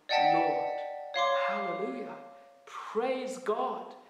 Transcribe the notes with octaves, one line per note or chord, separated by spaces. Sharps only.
D5 D#5 F#5 G5 A5 B6
C#5 F5 C6 D6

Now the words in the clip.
Lord. Hallelujah. Praise God